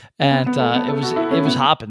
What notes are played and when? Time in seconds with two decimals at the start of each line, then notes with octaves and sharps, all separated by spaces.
0.22 C#4
0.31 B3
0.46 B3
0.59 A3
0.74 B3
0.88 A4
1.03 F#4
1.16 E4
1.31 C#4
1.45 B3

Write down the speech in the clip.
and uh, it was it was hopping.